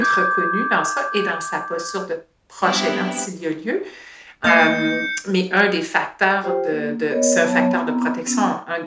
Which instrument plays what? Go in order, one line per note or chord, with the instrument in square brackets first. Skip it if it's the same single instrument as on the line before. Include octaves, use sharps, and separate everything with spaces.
[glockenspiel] D6 G6 G#6
[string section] G3 B3 C4 D4 E4 G4
[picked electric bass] A3 A#3 [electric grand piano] D#5 C7 [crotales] G6 C#7
[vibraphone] F4 G4 C5 G5
A#3
B3 A#4 C#5 D#5
F#3 B3 C#5 A5
B3 C4 E4 A#5 B5
B3 C#4 E4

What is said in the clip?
être reconnu dans ça et dans sa posture de proche aidant s'il y a lieu. Euh, mais un des facteurs de, de c'est un facteur de protection.